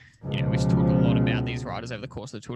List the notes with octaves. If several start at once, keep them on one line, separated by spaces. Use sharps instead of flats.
C#2 B2 F3